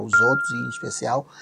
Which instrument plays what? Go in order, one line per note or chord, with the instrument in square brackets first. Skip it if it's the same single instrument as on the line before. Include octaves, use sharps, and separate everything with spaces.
[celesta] F6